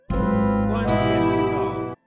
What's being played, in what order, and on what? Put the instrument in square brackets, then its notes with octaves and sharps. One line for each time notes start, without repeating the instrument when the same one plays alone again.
[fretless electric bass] G#1 G#2 [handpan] F#3 B4 [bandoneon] C4 F4
[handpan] B2 D#5 F#5 [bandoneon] E3 [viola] E4 G4